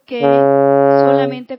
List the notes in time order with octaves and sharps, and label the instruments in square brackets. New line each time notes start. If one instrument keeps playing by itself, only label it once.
[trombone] C#3